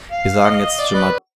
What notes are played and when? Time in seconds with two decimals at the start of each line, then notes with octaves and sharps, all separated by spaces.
0.11 F5
0.45 D#5
0.78 D5
0.94 B4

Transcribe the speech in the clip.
Wir sagen jetzt Jamar